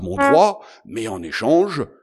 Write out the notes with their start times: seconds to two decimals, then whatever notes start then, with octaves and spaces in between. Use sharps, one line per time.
0.18 C#4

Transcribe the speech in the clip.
mon droit, mais en échange,